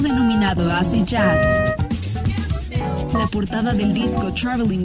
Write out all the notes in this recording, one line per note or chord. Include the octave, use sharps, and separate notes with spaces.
A#4 G5 F6
E3 F3 C#4
G2 B2 D#5
B3
D3 F#3 G#5
E5 C6 C#6
F#3 A#3
C4 B4
G3 G#3 C4
F#3 A#3 D4 F#4 B4
F5 G5 C#6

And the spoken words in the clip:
denominado acid jazz. La portada del disco Traveling